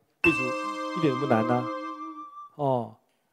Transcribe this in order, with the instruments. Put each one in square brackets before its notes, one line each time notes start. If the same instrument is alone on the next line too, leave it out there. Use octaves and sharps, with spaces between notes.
[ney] D#4 [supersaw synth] C5 C6 [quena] D6 [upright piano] E7